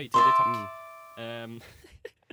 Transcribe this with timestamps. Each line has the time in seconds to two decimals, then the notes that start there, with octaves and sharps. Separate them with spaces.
0.14 D5 E5 C6